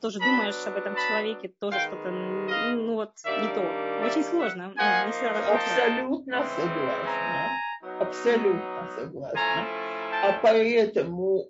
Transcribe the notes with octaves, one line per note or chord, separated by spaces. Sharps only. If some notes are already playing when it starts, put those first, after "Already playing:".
F#3 B3 D4 A5 B5
A5 B5
D#3 G#3 B3 F5 G5
D#5 F5
D#3 G3 A#3 D4 D5 E5
D5 E5
E5 F#5
F3 A#3 D#4 F#5 G#5
G5 A5
C#3 E3 G#3 C4
G#5 A#5
F#3 B3 D#4
F3 A3 C#4 E4 G#5 A#5
G5 A5